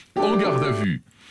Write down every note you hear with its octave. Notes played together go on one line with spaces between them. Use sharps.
F#3 A3 D4 G4
F#3 A3 D4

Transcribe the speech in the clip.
en garde à vue,